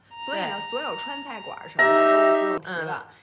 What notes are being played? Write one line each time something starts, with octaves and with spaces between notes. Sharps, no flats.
A#5
D#4 G4 E5 A#5